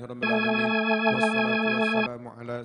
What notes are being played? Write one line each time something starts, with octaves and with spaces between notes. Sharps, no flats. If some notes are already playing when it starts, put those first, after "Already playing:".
A3 G#5